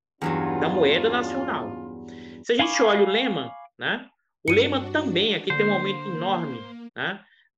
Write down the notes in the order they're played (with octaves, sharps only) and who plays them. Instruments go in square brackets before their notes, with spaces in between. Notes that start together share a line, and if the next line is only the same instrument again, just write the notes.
[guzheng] E2 G2 F#3 [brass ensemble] C#4 D4 F4
[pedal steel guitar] F5 G#5 B5 C#6 D6
[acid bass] G2 [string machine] D4 F#4 [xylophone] C#7 D#7
[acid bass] D3 [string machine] A#3 [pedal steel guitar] C5